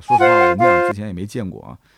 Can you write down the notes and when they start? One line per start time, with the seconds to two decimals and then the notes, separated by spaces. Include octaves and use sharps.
0.08 G#5
0.19 F4 C5 F#5
0.39 F#5
0.60 F4 F5
0.64 C5